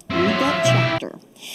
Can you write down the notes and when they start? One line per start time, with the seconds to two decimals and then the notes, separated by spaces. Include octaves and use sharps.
0.11 F#2 C4 E5
0.27 F#3 F4
0.65 B2 E4 G4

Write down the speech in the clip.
Read that chapter.